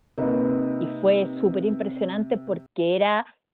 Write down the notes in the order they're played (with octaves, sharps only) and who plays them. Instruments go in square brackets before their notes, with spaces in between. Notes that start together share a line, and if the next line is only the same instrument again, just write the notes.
[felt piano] C3 [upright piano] A#3 D#4 B4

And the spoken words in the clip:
Y fue súper impresionante porque era,